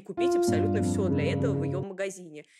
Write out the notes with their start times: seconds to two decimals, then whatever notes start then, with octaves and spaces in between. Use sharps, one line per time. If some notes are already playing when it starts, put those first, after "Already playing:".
0.17 F4
0.48 G2
0.79 F2
1.09 C#3
1.39 C#3